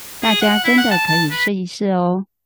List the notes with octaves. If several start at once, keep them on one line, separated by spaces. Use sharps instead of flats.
G#4
F#5
E4
F#5
A5
A5
B4